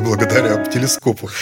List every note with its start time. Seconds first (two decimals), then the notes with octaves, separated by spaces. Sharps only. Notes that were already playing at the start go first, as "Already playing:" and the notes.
Already playing: F#4
0.18 C#4
0.30 D#4
0.40 E4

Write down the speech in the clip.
благодаря телескопу,